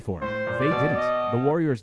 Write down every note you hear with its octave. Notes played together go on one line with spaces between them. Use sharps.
A2 C5
A#2
D5
B2
D#5